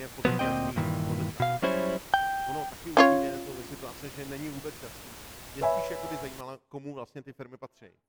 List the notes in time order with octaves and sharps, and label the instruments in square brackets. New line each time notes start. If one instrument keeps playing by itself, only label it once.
[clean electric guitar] B2 F3 F#3 B3
D2 A#2 C4 D#5 G5
G2 A#2 D#3 E3
B2 F5
F#3 G3 C#4 E4 C5 C#5
G5
[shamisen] C#4 F4 C#5
[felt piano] B4 C#5 E5 G#5 B5